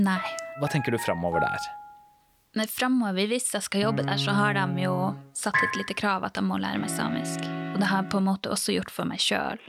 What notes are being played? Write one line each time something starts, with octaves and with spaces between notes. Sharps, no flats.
E5
G#5
A#5
G#5 F6
C#3
C6 G#6 A6 B6 C#7
E3 C#4 F#4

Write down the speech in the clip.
Nei. Hva tenker du framover der? Men fremover, hvis jeg skal jobbe der, så har de jo satt et lite krav at jeg må lære meg samisk. Og det har jeg på en måte også gjort for meg sjøl.